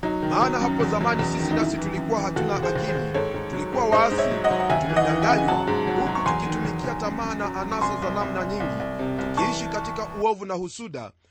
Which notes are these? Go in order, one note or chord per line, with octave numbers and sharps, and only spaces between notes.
F#3 D#4
D#3
F#3
F#2
E2
F#3
E2
D#3
D#4
F#2 E4
E3
F#2
E3
D#2 F#4 A4
D#2
G#4 C5
D#2
G#4 C5
D#2
G#2 A4 C#5
G#2
F#3
G#2
G#2 C5 D#5
G#2
C#5 E5
F#3
D#5 F#5
F#3
F#5
D#2 E5 G#5
E3
D#5 F#5
E3
E5 G#5
C#3
G#5
F#3 F#5 A5
G#2
F#3
F#3
C#6
E2 G#5 C6
D#3
E2
E2
F#2
F#2
F#3
F#2
C#6
C2 G#5 C6
C2
C2
C2
C2
C2
C3
C2
E3 A5 C#6